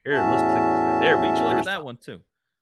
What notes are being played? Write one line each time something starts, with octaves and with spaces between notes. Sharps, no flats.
E2 A2 C#4 F#4 E5 A5